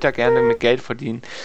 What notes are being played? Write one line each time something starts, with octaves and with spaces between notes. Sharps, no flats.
A#4